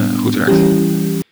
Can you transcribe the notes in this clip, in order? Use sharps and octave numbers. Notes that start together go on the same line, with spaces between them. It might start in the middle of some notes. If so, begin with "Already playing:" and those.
Already playing: A2 G3 B3 D4
E3 G3 C#4 E4 G4